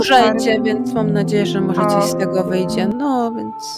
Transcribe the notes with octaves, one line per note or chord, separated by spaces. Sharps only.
G4
C4
B3
E3
F4
C4
C5
D#5
A4
A3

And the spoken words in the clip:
urzędzie, więc mam nadzieję, że może O. coś z tego wyjdzie. No, więc